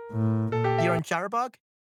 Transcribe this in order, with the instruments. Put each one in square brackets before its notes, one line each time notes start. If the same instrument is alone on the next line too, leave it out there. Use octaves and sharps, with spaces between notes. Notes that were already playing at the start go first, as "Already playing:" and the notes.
Already playing: [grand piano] A#4
[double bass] A2
[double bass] A#2 [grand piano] A4
[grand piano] G4
E5